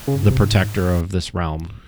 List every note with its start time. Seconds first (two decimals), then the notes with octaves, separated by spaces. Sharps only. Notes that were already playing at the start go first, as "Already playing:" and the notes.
0.08 C#3
0.15 G2
0.23 A2
0.30 C3
0.38 G#2